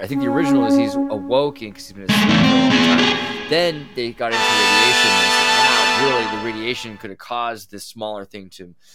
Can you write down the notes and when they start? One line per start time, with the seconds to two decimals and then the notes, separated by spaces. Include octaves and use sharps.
0.10 C#4
2.09 G#3 A3
2.29 E2 A3
2.43 C4
2.70 B3 G#4
2.98 G4 G#4
4.32 G3 A3 B3 A5